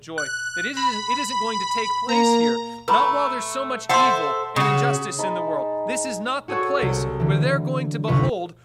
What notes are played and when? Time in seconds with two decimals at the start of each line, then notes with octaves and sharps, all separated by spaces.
0.18 F#6
0.77 B5
2.09 A#3 A#5
2.88 A3 B4 A#5 B5
3.89 A4 C5 E5 F#5 C6
4.56 C#3 F#4
5.18 G#3 D#4 A5 B5
6.48 F#4 G#4 A4 C#5 F#5
6.82 C2
7.20 D3 E3
8.07 F#1 D2 C3 F4 B4 C#6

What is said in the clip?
joy, that it isn't, it isn't going to take place here. Not while there's so much evil and injustice in the world. This is not the place where they're going to behold